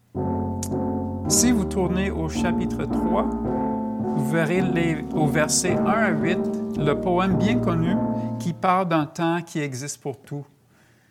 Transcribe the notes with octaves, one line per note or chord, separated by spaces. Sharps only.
F#1 F#2 F#3 A3 C4
F#1 F#2 F#3 A3 C4
D#2 D#3 G3
D#2 D#3 G3
A#1 A#2 A3 D4
A#1 A#2 A3 D4
A2 A3 C4 F#4
A2 A3 C4 F#4
D2 C3 F#3 A#3
D2 C3 F#3 A#3
A2 G3 A#3 D#4 G4
A2 G3 A#3 D#4 G4
A#1 A#2 G3 A#3 D#4
A#1 A#2 G3 A#3 D#4
A#2 A3 C4 D#4